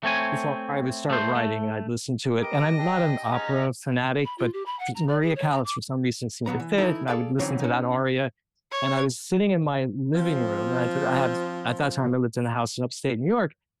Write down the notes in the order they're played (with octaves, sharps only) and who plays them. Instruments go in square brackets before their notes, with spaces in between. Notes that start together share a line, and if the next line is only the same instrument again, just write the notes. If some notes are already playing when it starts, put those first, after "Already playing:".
[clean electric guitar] A3 C4 C#5 G#5
A3 C5
A3
[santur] B3 G4 A#4 [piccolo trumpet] D#5 [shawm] D6
[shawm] D4 [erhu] G5 [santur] A5 E6
[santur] G#3 F#5 G#5 [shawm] C#4 [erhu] D#4 [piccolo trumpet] A#5
[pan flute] B5
F4
G4
B5
F#5
A#5
D5
G#4
C#5
A#5
D6
[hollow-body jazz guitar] B2 F#3 B3 A#5
E3
E3 D#4 E4 A4
G#4 A4 D5 F5
D3 E3 F#3 C4 C#4 D#4
C#4 D#4
[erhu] C#5
[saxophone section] F3 C4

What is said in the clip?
before I would start writing, and I'd listen to it. And I'm not an opera fanatic, but Maria Callas for some reason seemed to fit, and I would listen to that aria. And I was sitting in my living room, and I, I have at that time I lived in a house in upstate New York,